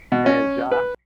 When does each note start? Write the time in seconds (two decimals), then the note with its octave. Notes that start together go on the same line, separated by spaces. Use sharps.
0.12 B2
0.26 C#4
0.72 B4